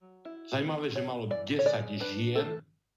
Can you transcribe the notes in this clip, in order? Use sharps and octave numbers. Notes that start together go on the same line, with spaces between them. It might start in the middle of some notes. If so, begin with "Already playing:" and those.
Already playing: F#3
E4
B3
E3 C#5
E3 D5
C#5
G#3 D5
D4 B4
A3 A4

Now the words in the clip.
Zajímavé, že malo 10 žien,